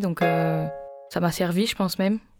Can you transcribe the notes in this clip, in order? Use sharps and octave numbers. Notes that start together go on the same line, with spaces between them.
G#4 C#5 F5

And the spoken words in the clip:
Donc, euh, ça m'a servi, je pense même.